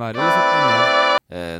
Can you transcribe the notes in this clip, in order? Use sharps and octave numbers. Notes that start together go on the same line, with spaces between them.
A3 C4 E4 B4 D5